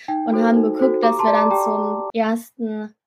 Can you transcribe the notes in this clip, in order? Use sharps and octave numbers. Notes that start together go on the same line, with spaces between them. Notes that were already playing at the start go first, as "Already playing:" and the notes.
D#4 G5
F#4 A4 C5
D#4
F#4 A4 C5
G4 A#5 D6
A5 C6
D5
A#5 D6
G4 G5 A#5